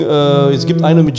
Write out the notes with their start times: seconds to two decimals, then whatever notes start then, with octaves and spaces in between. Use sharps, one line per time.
0.22 E3